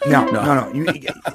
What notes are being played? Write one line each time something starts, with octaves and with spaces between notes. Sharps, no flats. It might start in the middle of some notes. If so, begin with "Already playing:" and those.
C#5
C4
E4
C5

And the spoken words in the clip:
No, No. no, no. You,